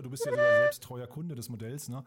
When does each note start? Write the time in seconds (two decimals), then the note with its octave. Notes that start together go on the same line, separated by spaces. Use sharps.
0.20 A#4
0.25 D5
0.31 B4
0.36 D5